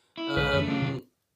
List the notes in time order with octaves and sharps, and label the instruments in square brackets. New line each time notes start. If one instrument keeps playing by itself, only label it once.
[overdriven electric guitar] E4
[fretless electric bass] B1 D3 [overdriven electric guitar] G#2 [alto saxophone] B4
[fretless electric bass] F#2 D#3 E3 [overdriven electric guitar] A3
[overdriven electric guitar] F#2 F4 [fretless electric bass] A3 [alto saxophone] D4
[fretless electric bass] C3 D#3